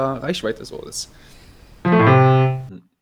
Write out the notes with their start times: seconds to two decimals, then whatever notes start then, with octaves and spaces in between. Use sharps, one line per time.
1.85 F3
1.92 A3
1.99 A2
2.07 C3